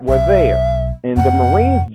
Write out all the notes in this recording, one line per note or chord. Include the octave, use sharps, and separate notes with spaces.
B1 E5
F2 C3 A#3 F#5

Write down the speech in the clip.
were there. And the Marines'